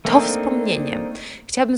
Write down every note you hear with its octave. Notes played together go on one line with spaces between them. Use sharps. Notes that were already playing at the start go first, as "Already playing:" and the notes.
A3 A#3 C4 D4 D#4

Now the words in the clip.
to wspomnienie chciałabym